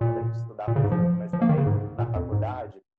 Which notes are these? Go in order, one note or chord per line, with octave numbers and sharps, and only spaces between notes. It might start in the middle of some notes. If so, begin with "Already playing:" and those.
A#2
A#2
C#3
G#2
F3
F3
A#3
D#3
C#3
G#2
A#2
F2
G#2